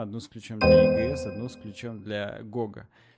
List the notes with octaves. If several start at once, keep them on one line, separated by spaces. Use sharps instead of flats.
E2 G#3 B3 C4 C5 D#7